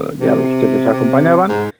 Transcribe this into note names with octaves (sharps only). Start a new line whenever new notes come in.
C3
C3
G#2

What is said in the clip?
y a los que les acompañaban,